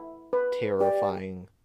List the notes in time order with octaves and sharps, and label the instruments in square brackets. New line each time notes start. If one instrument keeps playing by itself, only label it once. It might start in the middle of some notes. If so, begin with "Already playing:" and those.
Already playing: [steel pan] E4
B4
[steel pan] G4 [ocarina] D5